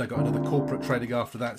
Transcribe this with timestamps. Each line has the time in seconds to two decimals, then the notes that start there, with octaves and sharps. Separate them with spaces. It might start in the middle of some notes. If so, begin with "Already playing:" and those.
0.14 C2 D3 F4